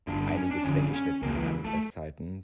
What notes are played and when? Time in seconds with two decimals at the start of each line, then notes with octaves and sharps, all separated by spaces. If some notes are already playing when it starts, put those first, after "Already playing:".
0.07 G1 G2 D3 D4
0.22 D4
0.36 C#4
0.51 D4
0.64 G1 F2 D3 C#4
0.93 C#4
1.22 C#2 C#3 A#3
1.36 E3
1.64 A3